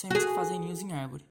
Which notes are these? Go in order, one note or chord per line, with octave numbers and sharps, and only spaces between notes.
F#4 G#4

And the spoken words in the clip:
fêmeas que fazem ninhos em árvore.